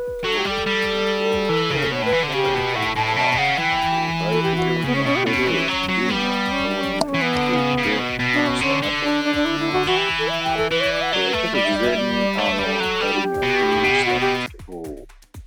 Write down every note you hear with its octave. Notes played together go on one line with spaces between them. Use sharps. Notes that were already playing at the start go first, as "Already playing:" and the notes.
Already playing: B4
F#3 A4
G4
G3
A4
G3
E3
C#3
B2 C#5
A2 B4
E3
D3
C#3 G4
B2
A2 F#5
A5
A2 A5
A5
B2 A5
C#3 F#5
E3 G5
A4
G4
F#4
C#3 B3
C#4
B2 C#4
G4
B2 C#4
E3
F#3
F#3
G3 B3
C#4
D4
C#4
D4
C#4
E3
B3
D3
C#3
C#3
B2
B2
D4
C#4
D3 C#4
D3 D4
D4
D4
D4
E4
E4
F#4
E3 F#4
G4
A4
E5
G5
A4
E3 B4
C#5
D5
F#5
F#3 D5
C#5
B4
A3
G3 D5
E5
D5
E5
D5
A3 C#5
B4
G3
A4
F#3
G3
F#4
G4
B2
A2
B2
F#4
G4